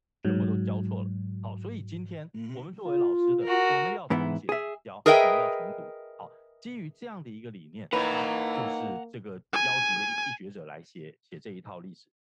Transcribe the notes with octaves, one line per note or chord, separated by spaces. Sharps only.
G#2 F#3
F4
F#4 A#4
G#2 E3 B3 E4
G#4 E5
G#4 A#4 B4 D#5 E5 G5
A2 E3 A#3 D#4 B4 F#5 A#5
G#5